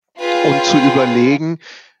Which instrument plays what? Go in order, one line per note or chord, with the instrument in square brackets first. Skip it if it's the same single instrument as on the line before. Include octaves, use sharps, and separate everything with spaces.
[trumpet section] C#4 G5 [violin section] F4 [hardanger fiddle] G#4 B4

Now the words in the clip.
und zu überlegen,